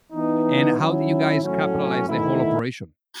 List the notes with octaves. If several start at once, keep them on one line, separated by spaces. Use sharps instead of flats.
E3 B3 D#4
D#3 F#3 C#4 E4
A2 F#3 A3 C#4
E2 D#3 A3 E4